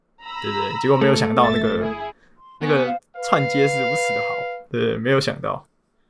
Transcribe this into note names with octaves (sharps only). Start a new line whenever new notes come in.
A#5 B5 E6
A3
G1 E5 A6
E4 G#4
C6
B3 G#5 C#6 F#6
C5 F5
B4 F5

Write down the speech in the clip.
对不对？结果没有想到那个那个串接是如此的好，对对？没有想到，